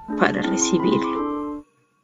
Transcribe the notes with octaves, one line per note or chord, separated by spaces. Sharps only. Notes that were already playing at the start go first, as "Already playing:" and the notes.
Already playing: A5
A3 D4 G#4
C4 E4 G#4 A5
C6
C4 E4 G#4 B5
C6
D6
D4 A4 C6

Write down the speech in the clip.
para recibirlo.